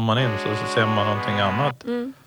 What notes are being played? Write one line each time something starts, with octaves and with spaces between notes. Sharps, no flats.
G#3 D4 F#4 C#5
B2 G#3 B3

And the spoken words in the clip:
man in så, så ser man någonting annat Mm.